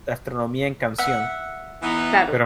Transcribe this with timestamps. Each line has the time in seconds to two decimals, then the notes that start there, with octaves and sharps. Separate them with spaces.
0.98 E5 F#5
1.82 E3 B3 D#4